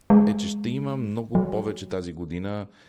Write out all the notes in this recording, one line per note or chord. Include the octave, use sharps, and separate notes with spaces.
G#3
F#3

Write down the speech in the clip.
е, че ще има много повече тази година